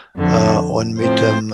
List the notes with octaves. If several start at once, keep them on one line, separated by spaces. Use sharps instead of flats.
F2 D3 A3
A2 F3 C4 C5